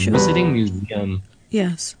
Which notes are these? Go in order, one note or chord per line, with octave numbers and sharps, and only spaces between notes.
E2 B2 G3 B4